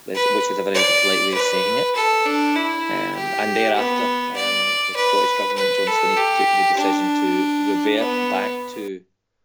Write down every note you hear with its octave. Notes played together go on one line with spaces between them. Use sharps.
B4
D5
B4
A4
D4
E4
G4
B3
D5
B4
B4
A4
G4
D4
B3